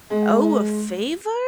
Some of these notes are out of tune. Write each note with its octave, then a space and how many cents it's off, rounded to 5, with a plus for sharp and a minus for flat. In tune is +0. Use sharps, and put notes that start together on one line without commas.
G#3 +25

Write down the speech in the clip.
owe a favor